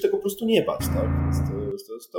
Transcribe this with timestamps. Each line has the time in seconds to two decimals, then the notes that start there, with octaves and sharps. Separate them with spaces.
0.80 E2 C#3